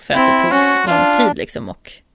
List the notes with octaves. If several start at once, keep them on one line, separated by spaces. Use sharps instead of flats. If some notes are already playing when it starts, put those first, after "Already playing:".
C4 E4
C#4 F#4
D4 F4